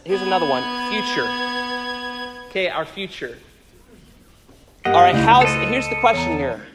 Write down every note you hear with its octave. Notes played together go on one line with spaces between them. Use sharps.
B3 G#6
G2 A#3 G4 D#5 F#5
C#2 A3 D#4 E4 D5
A4 B4 C5 D#5
E2 C#5 A#5